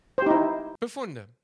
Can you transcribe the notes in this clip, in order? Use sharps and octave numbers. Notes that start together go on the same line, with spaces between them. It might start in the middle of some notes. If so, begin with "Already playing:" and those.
D#4 E4 G4 C5